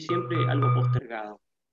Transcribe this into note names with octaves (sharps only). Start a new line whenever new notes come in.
B2
B2
B2